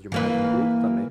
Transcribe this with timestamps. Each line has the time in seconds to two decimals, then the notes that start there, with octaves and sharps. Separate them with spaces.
0.12 E3 A#3 B4